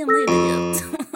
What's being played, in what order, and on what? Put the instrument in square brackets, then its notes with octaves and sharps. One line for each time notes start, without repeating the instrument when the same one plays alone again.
[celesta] A4 E6 A#6
[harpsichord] F2 [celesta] C#6